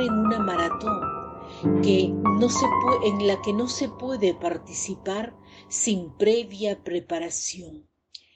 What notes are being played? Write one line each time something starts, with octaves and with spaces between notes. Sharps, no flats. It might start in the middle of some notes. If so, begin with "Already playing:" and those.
Already playing: E2 F#3 F6
E6
D#6
E6
D#6
D6
D#6
E6
G2 D3 F3
C#6
C6
B5
C6
C#6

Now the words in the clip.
en una maratón que no se en la que no se puede participar sin previa preparación.